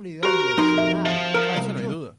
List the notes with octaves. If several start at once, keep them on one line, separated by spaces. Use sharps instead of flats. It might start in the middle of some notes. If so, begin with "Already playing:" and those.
F#4 G4 A#4 C5 A#5
F2 D#4 C6
E5
F3 E5
A#4
C2